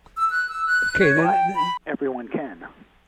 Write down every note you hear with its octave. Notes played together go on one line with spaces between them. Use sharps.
E6
F#6
E6
F#6
C#5
G5
B5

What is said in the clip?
Okay, but everyone can.